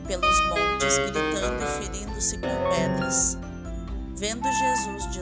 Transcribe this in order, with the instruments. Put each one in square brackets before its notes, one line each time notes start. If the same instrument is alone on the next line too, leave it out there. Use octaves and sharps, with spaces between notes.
[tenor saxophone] D#5
G#4
C#3
D#3
B2
D3
[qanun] C3 B3 [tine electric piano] D5
[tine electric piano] C#5 C#6
C#3 F#3
F6
[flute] A5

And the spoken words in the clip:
pelos montes, gritando e ferindo-se com pedras. Vendo Jesus de